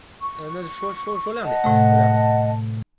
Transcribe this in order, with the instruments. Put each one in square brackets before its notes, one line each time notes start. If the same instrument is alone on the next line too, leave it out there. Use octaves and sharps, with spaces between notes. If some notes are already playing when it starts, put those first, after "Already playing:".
[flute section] C#6
D#5 F#5 A5
[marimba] A2 C3 A3